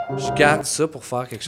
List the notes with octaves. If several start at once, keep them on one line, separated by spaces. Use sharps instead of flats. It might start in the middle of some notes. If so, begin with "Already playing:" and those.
Already playing: F5
C#3 G3
C2
C3 D#3 G#3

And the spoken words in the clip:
je garde ça pour faire quelque chose.